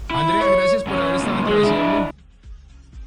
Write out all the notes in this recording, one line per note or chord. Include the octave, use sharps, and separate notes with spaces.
E4
C#5
F#2 C#4
C#2 A#2
G#3
D4 E4